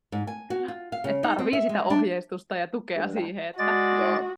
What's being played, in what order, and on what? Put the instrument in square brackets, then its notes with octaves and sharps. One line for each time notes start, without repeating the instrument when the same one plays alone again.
[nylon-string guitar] G#2
G#5
F#4
F4
F5
C#3
D#4
C4
E5
G#3
D4
[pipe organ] G#3 D5 A6 [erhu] F#4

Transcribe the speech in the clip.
Kyllä. Että tarvii sitä ohjeistusta ja tukea Kyllä. siihen, että Joo.